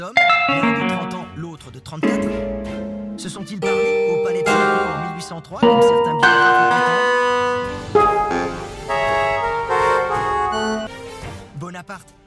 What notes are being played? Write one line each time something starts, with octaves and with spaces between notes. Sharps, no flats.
F5
E6
C#4
A#3
F#3
G#3 A#3 C#4 E4 G#4 A4
G3 A#4 A5 D7
G#3 D#4 F#4 G4 C5 F5
A#3 A#5 B5
A#2 F#5 C6 F#6 G6
B3
G#4
F2
G#4 C#5 E5 A#5
A#4
F#4 A4 A#4 C5
F#4 G#4
A3 F#6